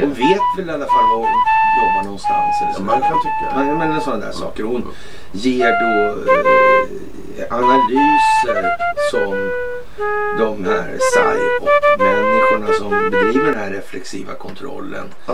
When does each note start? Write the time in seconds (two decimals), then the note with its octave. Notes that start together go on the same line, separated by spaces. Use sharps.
0.21 A5
0.39 B5
0.89 B5
1.23 A5
1.34 B5
1.45 A5
2.24 G#5
2.91 G#5
3.01 G#5
3.13 B5
3.25 A5
3.50 G#5
3.58 A5
5.60 F5
6.27 C5
6.35 D5
6.44 C5
7.62 B5
7.95 A5
8.47 D5
8.55 E5
8.62 F5
8.79 F5
8.97 D5
9.13 B4
9.30 B4
9.98 G#4
10.65 A4
10.99 C5
11.11 B4
11.23 A4
11.36 B4
11.66 D5
11.82 D5
11.99 C5
12.12 B4
12.23 C5
12.67 A4
12.89 G#4
13.00 A4
13.12 B4
13.23 A4
13.34 A4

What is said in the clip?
hon vet väl i alla fall var hon jobbar någonstans. Eller Ja, så. man kan tycka det. Men, men sådana där saker. Hon Mm. ger då eh, analyser som de här PSYOP-människorna som bedriver den här reflexiva kontrollen